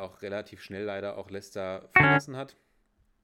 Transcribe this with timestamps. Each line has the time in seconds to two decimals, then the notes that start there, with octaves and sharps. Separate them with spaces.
1.96 F#4
2.00 D3
2.03 C#4